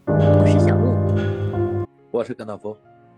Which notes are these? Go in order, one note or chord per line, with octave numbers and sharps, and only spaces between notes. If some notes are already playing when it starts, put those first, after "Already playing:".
G2 D#3 G#3 D4
D4
D#4
F4
G#2 G3
F4